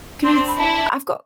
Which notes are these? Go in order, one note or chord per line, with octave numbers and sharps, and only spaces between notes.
C4 D4 C6
C6
B5
D4 E4 A5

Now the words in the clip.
can you? I've got.